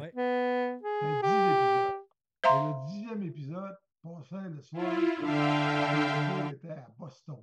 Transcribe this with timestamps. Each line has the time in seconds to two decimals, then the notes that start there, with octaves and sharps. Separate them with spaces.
0.16 B3
0.83 G#4
1.23 G4
2.44 C5 E5 F5 A#5 C6
4.73 E4 F4
5.20 D3 E5 F5 G5